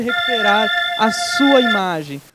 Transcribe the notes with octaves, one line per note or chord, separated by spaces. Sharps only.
F5 A6